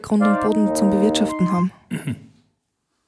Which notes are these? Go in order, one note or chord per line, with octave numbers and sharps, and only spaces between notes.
D#4 C5 D5 F5
D#2
C6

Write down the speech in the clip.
Grund und Boden zum Bewirtschaften haben?